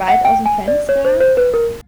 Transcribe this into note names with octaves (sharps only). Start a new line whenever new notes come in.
F#5
G5
G#5
D5
C#5
C5
C5
B4
A#4